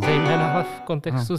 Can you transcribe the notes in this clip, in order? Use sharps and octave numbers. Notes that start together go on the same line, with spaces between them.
C#3 F#3 B3 D4 G4
F#4